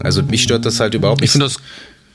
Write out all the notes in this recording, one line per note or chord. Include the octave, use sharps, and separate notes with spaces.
C#3
C#3
B2
G#2
A#2
D#3
C#3